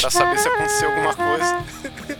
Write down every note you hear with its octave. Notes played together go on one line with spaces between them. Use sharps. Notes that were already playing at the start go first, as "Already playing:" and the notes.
F4
G#4
B4
G#4
F4
F4